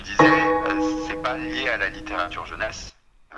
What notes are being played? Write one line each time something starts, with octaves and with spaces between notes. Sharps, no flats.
D#3 B4 G#5 C#6 A#6